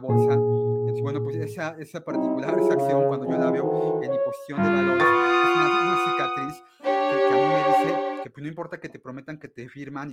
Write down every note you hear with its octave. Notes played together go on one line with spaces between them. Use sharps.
A#2 G#4
G3 C4 C#4 D#4 E4
F#3 G3 E4 F4 G#4
C#3
E3 F3 C4 E4 G#4 D#5
D#3 E3 F#4 A4 C5
C#5
G2 F4
B4 F#5 C#6 D#6 A6
D4 G4 C#5